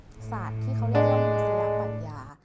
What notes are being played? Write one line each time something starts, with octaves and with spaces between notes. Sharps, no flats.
A2
G#3 D4